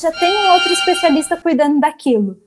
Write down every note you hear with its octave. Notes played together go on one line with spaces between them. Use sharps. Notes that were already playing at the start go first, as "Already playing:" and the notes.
G5 F6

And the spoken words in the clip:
já tem um outro especialista cuidando daquilo.